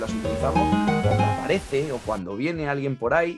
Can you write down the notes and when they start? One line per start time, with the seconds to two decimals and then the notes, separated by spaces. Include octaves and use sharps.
0.09 A3
0.24 D#2 C#5
0.40 D#2
0.55 D#4 G#5
0.72 G#3
0.87 D#3 F#5
1.03 G#2
1.11 F#5
1.19 C4 G#5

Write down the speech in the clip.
las utilizamos cuando aparece o cuando viene alguien por ahí.